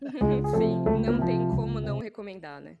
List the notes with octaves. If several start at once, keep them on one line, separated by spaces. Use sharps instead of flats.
C#2 G#3 G#4
G#4
C3 F3 A3 A4
C#2 A3 A4
A#3 A#4
C3 F3
C#2
C3